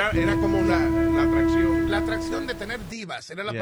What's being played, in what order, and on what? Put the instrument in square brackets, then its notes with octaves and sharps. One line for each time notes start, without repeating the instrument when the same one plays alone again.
[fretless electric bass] D1 C2 [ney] E4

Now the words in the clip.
era, como la, la atracción. La atracción de tener divas, era la Yeah.